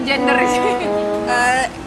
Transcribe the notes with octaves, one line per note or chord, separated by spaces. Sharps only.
B3
G#3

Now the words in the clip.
gender sih Eh,